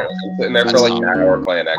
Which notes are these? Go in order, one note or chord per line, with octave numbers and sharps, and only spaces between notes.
F#3
A#2
D2 C4 D4 A#4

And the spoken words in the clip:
No. I'm sitting there for like tough. an hour playing Xbox.